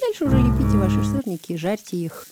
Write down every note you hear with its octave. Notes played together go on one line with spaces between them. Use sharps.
C2 A2
G#2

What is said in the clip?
дальше уже лепите ваши сырники, жарьте их.